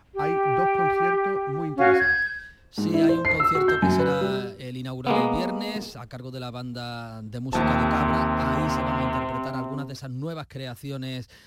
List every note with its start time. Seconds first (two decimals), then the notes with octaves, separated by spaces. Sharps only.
0.14 G4
1.77 C#4 F#4 C#5 F5
1.98 G6 G#6
2.78 G#2
2.94 E4
3.09 C5
3.25 C7
3.40 E6
3.55 F#4
3.68 G6
3.82 F#2
3.99 B4
4.21 G3
5.07 G#3 A#3 B3
7.53 D#2 C3 F3 A5